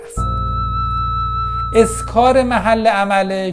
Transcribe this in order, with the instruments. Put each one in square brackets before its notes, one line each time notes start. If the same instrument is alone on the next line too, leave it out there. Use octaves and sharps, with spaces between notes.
[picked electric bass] A#1 F#2 [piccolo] E6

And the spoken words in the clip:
است. اسکار محل عمله